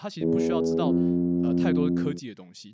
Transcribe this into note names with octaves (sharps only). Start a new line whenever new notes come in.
E2
F2